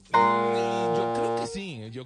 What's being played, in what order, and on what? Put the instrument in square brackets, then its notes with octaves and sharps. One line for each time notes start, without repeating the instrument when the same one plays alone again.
[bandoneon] A#2 [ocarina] A#4 [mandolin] F#5 A#5 C6